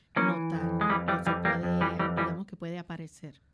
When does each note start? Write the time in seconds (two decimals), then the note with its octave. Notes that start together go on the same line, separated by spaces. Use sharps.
0.16 E3 A#3 C#4
0.53 F2
0.81 G#3
0.89 F2 E3 G3
1.08 E3 G3
1.26 F2 E3 G3
1.45 G3 A#3
1.63 F2
1.81 E3 G3
1.99 F2 E3 G3
2.17 E3 G3